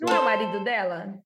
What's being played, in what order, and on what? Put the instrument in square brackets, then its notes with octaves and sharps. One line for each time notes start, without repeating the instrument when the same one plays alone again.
[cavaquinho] A4 C5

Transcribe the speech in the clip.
Não é o marido dela?